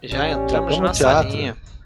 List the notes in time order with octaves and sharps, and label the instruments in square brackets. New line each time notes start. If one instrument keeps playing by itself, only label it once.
[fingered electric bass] A1 [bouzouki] G3 [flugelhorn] C#4
[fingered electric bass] G#1 D2 [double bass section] G2 A#2 [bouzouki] D#5